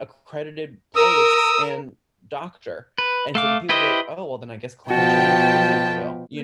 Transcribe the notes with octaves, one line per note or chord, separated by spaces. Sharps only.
A#4 D#6 E6
B4
A3 F5 D6
E4 G4 B4 C5 D#5
B2 F3 B3 F#4 G5 A5